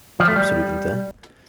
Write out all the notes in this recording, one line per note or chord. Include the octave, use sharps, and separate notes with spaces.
F3
A3
G3